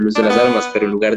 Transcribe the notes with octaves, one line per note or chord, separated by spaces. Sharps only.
D4
F3
B3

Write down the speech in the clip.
luz de las armas, pero en lugar